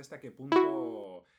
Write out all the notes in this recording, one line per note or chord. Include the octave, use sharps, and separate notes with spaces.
E4
F#4